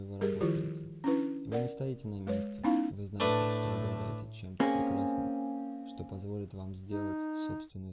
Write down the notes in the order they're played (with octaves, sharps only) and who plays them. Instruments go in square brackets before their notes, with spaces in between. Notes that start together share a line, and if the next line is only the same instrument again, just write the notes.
[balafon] G3 G4 G#4 A#4
D#3 F3 E4 F4 G4
C#4 D4 E4 B4
A#4 D5 F#5
G#3 B4 C#5
B3 C#4 D#4 E4 F5
[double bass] A2 [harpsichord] A3 D4 B4
[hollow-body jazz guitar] A#3 C4 C#4 G#4
[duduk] D#4